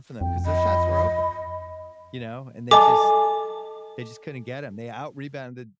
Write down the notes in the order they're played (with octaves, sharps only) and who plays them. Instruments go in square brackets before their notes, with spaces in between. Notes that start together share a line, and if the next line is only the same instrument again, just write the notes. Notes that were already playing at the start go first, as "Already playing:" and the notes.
[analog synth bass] F2 [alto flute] G5
[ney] D#5 [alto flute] B5
[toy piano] A4 D#5 A5 [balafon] G#5 [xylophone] D6